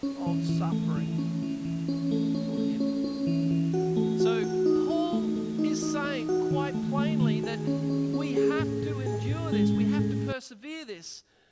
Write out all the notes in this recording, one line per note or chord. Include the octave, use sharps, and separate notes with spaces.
C#4
E3
E3
A3
E3
C#4
E3
E3
C#4
A3
C#4
A3
C#4
C#4
E3
E3
F#4
A3
F#4
F#4
D#4
D#4
A3
A3
D#4
D#4
D#4
F#4
D#3
A3
A3
D#3
G#4
C#4
C#4
C#4
G#4
A2
A2
G#4
A2
G#3
A2
A2